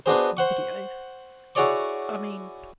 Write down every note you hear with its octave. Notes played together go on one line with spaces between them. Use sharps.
B3 D4 F#4 G#4 C5
C5 F#5 C#6
E4 F#4 G#4 C#5 D5 C#6